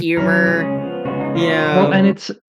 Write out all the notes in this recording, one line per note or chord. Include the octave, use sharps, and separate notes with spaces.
D#3 F#3 C#4 A#4
A#4
C#3 G#3 C#4 G#4
F3 B3
C#3 G#3 B3 F#4
D#4
F3 A#3 C#4 F4
F4
C#3 F3 B3
F#3 C#4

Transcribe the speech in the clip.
humor. You know, well, and it's